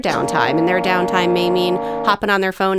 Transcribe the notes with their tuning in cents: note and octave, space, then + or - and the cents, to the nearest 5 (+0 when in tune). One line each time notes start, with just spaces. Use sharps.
D#3 +0 A#3 +0 C#4 +40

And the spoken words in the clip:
downtime. And their downtime may mean hopping on their phone